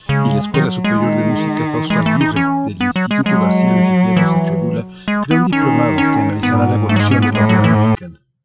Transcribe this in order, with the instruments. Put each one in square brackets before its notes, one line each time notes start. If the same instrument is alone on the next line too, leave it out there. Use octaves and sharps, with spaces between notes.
[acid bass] C#3 [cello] G#3
[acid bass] D#3 [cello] F#3
[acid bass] G#3
[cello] D#3
[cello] E3 [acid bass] G#3
[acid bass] A3
D#4
C#4
B3
F#3
G#3
[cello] F#3 [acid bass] G#3
[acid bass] E3
G#3
B3
[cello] D#3 [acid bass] C#4
[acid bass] C#4
[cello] G#2 [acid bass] B3
[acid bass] A3
F#3
G#3
C#4
B3
[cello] A2 [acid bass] G#3
[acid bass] F#3
E3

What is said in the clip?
y la Escuela Superior de Música Fausto Aguirre del Instituto García de Cisneros de Cholula creó un diplomado que analizará la evolución de la ópera mexicana.